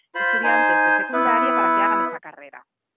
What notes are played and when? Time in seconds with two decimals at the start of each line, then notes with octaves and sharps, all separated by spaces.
0.15 F4 C5 B5
0.43 D#4 C5 G#5
1.13 B3 E4 B4